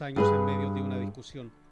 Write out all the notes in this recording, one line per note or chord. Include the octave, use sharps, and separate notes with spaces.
G2 G#4 B4